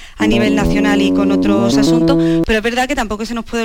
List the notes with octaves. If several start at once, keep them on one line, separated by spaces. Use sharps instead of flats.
G#2
A#2
F#2
E2
F#2
G#2
A#2
C#3
E3
E3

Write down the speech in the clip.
a nivel nacional y con otros asuntos, pero es verdad que tampoco se nos puede